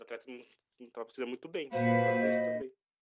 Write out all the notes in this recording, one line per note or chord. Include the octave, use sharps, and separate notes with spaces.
A#2 F#4 B4 C5 F5
D#5